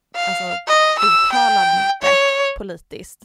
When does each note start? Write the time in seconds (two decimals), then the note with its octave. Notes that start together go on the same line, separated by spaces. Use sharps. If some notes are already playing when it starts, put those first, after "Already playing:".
0.16 F5
0.68 D#5
0.99 E6
1.33 G5
2.02 C#5